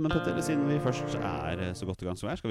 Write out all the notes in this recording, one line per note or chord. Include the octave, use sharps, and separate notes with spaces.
A#2 D3 F3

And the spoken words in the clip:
Men Petter, siden vi først er eh, så godt i gang som vi er, skal